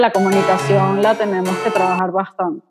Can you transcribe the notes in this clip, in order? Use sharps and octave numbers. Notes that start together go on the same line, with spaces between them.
F#5
E3 A3 D4 G4
C#3
A#4
F#3 F4 F#4 A4
A5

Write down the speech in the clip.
la comunicación la tenemos que trabajar bastante.